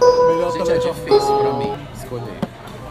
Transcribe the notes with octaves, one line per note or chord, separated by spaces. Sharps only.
B4
G#4